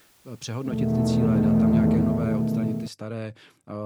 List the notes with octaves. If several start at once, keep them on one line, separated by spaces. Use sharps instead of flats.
E2 B2 D#3 A3